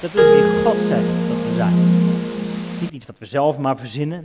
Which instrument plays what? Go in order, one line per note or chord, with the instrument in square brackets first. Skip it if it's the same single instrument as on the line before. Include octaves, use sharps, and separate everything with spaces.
[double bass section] F3 G#3 A#3 [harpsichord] G#4 A#4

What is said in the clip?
Dat is wie God zegt dat we zijn. Niet iets wat we zelf maar verzinnen.